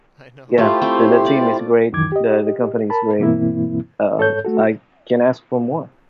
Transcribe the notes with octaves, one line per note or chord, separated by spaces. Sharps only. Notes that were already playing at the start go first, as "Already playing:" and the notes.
A3 E4 F4 G4 C5
A3 C4 G5
F4 D5
C#2 F#2 D#3 E3 D6 G#6
G4 D#5
A#4 A5 B5
G2 B2 E3 A#3 C4 E4
G#2 A4 C#5 G6
A3 F#4 A4